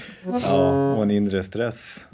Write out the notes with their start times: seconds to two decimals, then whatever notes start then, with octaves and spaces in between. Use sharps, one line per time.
0.25 F#3
0.31 B3
0.37 F#2
0.43 C#3